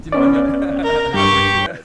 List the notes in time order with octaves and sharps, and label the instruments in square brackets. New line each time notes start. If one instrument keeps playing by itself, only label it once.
[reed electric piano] B3 C#4 D5
[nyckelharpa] A#4
[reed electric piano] G2 [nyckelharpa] G4 C#6